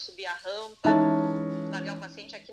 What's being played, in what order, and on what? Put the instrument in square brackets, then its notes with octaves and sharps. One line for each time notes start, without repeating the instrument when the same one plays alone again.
[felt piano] E3 G#3 C#4 [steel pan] D#4 E5 A5